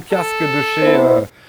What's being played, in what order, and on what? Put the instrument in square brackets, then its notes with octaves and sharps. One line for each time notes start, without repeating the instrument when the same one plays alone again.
[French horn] A4
[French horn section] B3 E4 C5